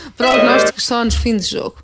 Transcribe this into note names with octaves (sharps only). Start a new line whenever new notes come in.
E5
D#2 D#3 G#3 C#5 D#5
C5 D5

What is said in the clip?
prognósticos só no fim do jogo.